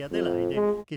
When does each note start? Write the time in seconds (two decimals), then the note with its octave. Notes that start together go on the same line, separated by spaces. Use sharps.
0.11 F2
0.54 G#3